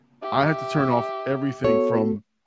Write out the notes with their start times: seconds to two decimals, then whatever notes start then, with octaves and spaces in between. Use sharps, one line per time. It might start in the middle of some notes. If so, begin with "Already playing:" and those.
0.22 G4 E5
1.64 B3 F#4 A4 C#5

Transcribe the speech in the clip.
I have to turn off everything from